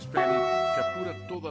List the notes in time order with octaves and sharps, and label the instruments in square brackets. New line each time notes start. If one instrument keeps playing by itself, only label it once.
[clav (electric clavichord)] F#4 [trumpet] E5